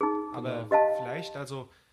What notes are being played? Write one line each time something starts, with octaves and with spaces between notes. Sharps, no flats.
D#4 G#4
G4 D#5 F5 A5